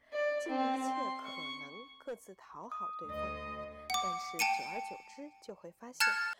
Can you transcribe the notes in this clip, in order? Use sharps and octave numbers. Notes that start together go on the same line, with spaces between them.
D5
C4
C6
C#6
D#6
D2 D#5
F#5 D6
G5 A5 C#7 D#7
A5 F6 F#6 G#6 A6 C#7